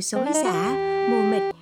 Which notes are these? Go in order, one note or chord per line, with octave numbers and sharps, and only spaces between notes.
C4
D4
D#4
F#4
G4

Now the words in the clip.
xối xả, mù mịt,